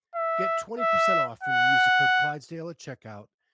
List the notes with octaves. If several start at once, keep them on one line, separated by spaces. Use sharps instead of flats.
E5
E5
F#5